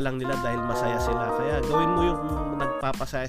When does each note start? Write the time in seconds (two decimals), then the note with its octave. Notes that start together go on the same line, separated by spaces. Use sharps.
0.24 F4
0.58 D#5
0.73 B2
1.06 A#3
1.29 D#4
1.73 D4
1.98 G#4
2.36 D#4
2.60 C#5